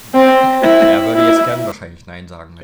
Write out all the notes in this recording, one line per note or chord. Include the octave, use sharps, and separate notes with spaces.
C4
E4
E4